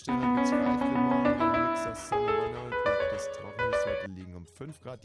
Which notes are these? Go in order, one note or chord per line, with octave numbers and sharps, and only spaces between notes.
B3
B3
C#4
D4
B3
C#4
B3
C#4
D4
E4
E4
G#4
A4
B4
D5
C#5
B4
D5
C#5